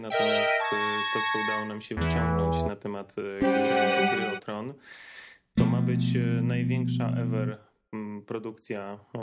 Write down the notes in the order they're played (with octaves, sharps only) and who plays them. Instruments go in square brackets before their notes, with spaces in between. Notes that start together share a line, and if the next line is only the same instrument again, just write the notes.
[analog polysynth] A#4 D#5 E5 G5
A5 C#6 G#6 A#6
E2 E3
[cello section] G3 G4 [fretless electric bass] C#4 [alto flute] C5 [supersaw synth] F#5 D#7
[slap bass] B2 F3 A3